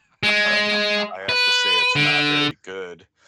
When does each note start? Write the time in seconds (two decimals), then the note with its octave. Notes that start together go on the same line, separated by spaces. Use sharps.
0.23 G#3
1.29 B4
1.96 D3